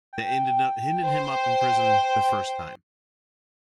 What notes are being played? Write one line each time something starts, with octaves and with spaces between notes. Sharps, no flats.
G5
C5